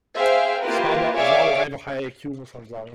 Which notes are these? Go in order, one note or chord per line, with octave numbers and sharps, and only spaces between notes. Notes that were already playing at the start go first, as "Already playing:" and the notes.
G#4 C5 E5 F5 G5
A#3 E4 F4 G4 A#4 B4
G#4 C#5 D5 E5 F5 D6